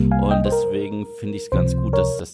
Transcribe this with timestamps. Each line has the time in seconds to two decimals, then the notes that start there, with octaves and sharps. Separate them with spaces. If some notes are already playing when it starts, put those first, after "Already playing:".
Already playing: C2 C3 G3 A#3
0.11 F5 G#5
0.31 D#5 G5
0.45 C5
0.52 A#4
1.52 C#2 C3 F3 C5
1.93 A#4 C#5